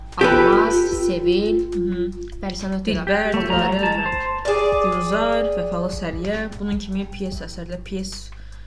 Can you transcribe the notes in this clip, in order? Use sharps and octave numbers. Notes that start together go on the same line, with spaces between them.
F4 G4 A4 B4
G4
A3
A#5
A5
C5
G#4 D5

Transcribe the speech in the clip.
Almaz, Sevil, Bərsənət Dilbər, Dilarə. Gülzar, Vəfalı Səriyə, bunun kimi pyes əsərlər, pyes